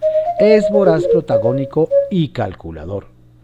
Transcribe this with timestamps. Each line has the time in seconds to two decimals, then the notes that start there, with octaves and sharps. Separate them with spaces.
0.02 D#5
0.13 D#5
0.25 F5
0.38 D#5
0.49 D#5
0.61 D#5
0.73 C#5
0.85 G#4
0.96 F4
1.03 C#5
1.08 A#4
1.31 C#5
1.43 C#5
1.91 C#5